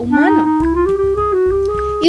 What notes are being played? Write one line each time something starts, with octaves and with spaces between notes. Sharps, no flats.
D4
D#4
D#4
E4
F4
G4
G4
G#4
F#4
G4
G#4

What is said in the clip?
humano. Y